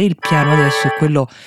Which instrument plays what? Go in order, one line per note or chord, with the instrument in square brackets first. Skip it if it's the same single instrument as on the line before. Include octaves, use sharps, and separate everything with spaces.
[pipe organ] A4 C#5 D5 G5 B5 G#6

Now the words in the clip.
Il piano adesso è quello